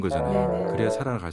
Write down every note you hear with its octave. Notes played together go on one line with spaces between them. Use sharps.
C#3
B2
B2
A2
F#2
G2
G2
A2